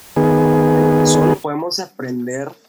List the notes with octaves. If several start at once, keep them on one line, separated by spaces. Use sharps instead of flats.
D#3 B3 G#4